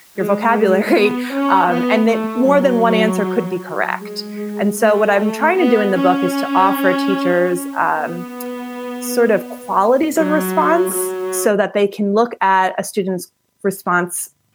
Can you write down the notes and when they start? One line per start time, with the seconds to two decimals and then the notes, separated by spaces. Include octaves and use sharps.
0.18 G#3
0.94 B3
1.33 C#4
1.71 B3
2.10 A3
2.48 F#3
4.02 G#3
4.79 A3
5.56 B3
5.95 C#4
7.87 B3
10.17 F#3
10.94 F#3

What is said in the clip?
your vocabulary. Um, and that more than one answer could be correct. And so, what I'm trying to do in the book is to offer teachers um, sort of qualities of response so that they can look at a student's response